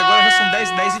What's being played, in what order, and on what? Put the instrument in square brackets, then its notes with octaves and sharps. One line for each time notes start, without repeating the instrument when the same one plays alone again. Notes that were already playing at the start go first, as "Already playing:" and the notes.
Already playing: [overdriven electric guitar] F#4